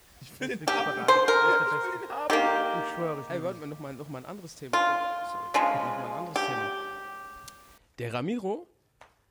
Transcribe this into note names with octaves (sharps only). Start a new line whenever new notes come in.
G4
C5
A#4
D#3 A#3 G4
F4
C#3 F3 G#3
G4